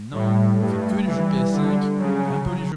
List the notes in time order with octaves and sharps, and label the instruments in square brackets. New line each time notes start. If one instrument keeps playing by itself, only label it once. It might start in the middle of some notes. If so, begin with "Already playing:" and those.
[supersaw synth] A2 [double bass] G3
[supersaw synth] G2 [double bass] A3
[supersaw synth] E3 [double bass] G3
[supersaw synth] D3
[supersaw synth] C#3 [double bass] F#3